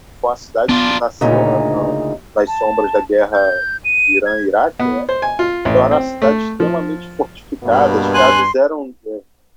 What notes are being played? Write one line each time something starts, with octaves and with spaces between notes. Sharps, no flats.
B3 D4 F4
D2 A#2 C#3 D#4
A5
G6
D#7
G#6
B3
C5
G#5
F4
A1
C4
A3
F3
G2 B2 A#3 B3
G#5 C6 F#6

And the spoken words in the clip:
foi uma cidade que nasceu na, na, nas sombras da guerra Irã-Iraque, né? Então era uma cidade extremamente fortificada, as casas eram é,